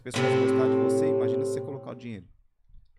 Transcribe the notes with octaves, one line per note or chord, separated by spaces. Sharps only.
A2 C3 C4